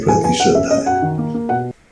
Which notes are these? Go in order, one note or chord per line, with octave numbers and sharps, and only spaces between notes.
E3 G#5
B3 G#5
B3 F#5
C#4 E5
C#4 D#5
F#2 F#5
D#3
A#3
A#3
B2 F#5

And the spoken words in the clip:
प्रति श्रद्धा है।